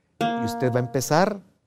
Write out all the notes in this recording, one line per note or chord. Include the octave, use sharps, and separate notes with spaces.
A#3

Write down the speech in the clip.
y usted va a empezar